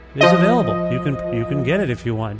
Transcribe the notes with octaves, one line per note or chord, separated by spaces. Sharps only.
F3 D#5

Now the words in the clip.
is available. You can you can get it if you want.